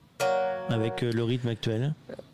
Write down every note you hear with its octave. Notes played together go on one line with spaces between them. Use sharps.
F#3 A#3